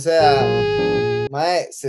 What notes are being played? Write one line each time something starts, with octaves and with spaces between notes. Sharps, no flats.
A#1 G#4
A#2 F#3 A#3 F4
G#1
G#2 F3 B3 D4
A#2